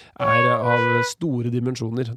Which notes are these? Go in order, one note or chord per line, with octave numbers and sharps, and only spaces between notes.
C#5
B4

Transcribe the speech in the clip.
er av store dimensjoner.